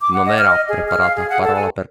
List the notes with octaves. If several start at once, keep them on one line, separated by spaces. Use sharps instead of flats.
D6
F#5
D#5
F6
D#5
G#4
F6
F5
G#4
F#5
A4
G#5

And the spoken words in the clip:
non era preparata parola per